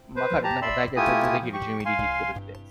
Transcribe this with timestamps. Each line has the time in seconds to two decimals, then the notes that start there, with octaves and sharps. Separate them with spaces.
0.16 B4 C5
0.44 G4 A5 A#5
0.62 D5 E5 B5 C6 E6
0.96 A3 E4 F4 G4 G#5 D#6
1.53 G4 C#6
1.85 F5 G#5 C6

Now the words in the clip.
わかるなんか大体想像できる10ミリリットルって。